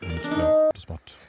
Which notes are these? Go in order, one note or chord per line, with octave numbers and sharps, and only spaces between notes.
A#4
D5
A#4
D4
D#4